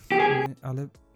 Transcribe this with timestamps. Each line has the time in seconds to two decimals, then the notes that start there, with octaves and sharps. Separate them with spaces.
0.12 G4
0.20 G#4